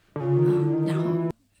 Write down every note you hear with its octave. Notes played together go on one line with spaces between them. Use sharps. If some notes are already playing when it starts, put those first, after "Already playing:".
D3
C#3 F4
D#3
D3
E4
D#3
D#3 F#4
E3 F4